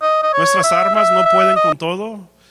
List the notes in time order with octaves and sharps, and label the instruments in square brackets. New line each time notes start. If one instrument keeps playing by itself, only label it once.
[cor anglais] D#5
D#5
C#5
E5
E5
E5
D#5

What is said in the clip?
nuestras armas no pueden con todo,